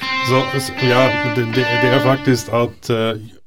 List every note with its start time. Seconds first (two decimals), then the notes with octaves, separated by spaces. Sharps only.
0.02 C4
0.78 D4
1.54 D4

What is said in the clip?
så, ja, det, det, er faktisk at uh,